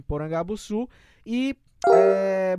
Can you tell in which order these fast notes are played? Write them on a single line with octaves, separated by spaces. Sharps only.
F5 G4 A#4 E5